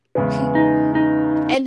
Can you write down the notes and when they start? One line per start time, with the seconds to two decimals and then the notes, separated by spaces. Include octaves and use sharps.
0.15 E2 C#3 G#3 B3
0.55 D#4
0.95 D#4